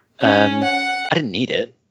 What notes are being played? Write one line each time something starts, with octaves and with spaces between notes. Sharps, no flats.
C#4
F#5